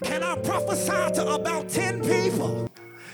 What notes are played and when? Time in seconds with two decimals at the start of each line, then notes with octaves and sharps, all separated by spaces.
0.01 F#3 C5
0.19 C5
0.36 A2 C5
0.54 D5
0.70 F#3 C5
0.89 D5
0.94 D#5
1.06 F#3
1.17 A4
1.40 F#3 A4
1.75 A#2 A#4
2.00 A4
2.10 F#3 A#4
2.45 A#2